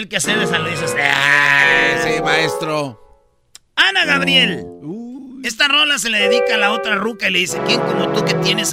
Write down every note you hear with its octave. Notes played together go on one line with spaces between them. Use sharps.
D3 F3 F#3 A#3 F4 G#4
G#1 D#6
C2 A#2 B4 C#5 D#7
F#2 E3 A#3 G4 G5
G#4 A4 B4 C#5
F2
G4 B4 C#5
C#2 E3 F#3 E4